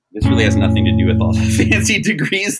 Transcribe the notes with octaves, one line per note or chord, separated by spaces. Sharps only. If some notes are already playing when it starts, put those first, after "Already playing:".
F2 A2 C#4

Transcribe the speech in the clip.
this really has nothing to do with all the fancy degrees